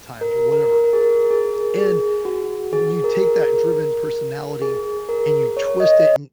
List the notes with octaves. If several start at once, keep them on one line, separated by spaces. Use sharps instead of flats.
A#4
A#4
A#4
G#4
A#4
G#4
G#4
F#4
G#4
A#4
A#4
G#4
A#4
C#5
D#5